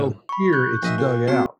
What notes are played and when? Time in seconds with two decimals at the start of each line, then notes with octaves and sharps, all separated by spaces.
0.29 B5 C#6
0.53 C#6 F#6 G6
0.83 A#1 D#5 E5
0.98 A#2
1.27 B3 C4 F#4 C5 A5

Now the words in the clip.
over here it's dug out.